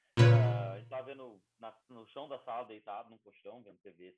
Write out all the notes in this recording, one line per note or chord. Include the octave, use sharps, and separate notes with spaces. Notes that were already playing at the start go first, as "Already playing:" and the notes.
A#2 C#3 B4 C#5